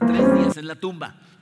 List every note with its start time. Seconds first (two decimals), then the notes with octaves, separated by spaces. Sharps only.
0.01 E2 A#3
0.16 G3 C4
0.23 C#4
0.31 G3